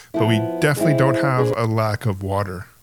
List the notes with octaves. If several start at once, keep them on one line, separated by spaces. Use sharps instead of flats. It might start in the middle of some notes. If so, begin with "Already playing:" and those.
F3 B3 E4
E3 G#3 C4 E4
D4 G#4 C5